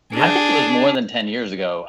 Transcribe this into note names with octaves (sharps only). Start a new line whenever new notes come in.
D4 G#4